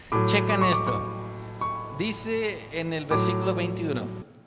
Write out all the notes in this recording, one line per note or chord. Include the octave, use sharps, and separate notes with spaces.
A2 F#3 D6
D6
C#6
D6
C#6
C#6
A2 F#3 D6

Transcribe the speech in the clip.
Checan esto. Dice en el versículo 21,